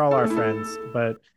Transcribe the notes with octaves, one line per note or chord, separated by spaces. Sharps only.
A4
G#4
A3
E4
A4